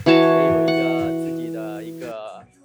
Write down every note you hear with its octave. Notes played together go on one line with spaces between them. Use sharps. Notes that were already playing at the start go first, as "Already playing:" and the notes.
E3 F#4 C#5 A5
F#5